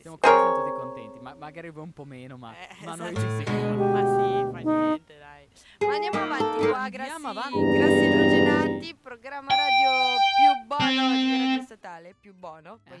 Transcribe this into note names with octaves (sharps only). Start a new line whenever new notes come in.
C4 G#4 A#4 C#5
A2
D2 B2 G#3
G4
D#4
G#4
A#3 D#4 E4
A4
A#3 D#4 E4
F#1 E2 G2 G3 B3 A#5
G5
C4